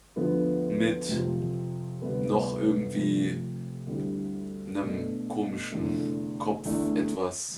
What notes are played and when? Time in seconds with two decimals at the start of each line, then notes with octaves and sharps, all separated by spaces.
0.16 D2 D3 F3 B3
1.09 F2 C3 F3
2.01 D2 C3 G3 B3
2.94 C3 F3 A3 C4
3.87 D2 D3 G3 C4 E4
4.79 B2 A3 D4 A4
5.72 F1 E2 D3 A3
6.65 E2 D3 A3 D4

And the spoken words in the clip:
mit noch irgendwie einem komischen Kopf etwas.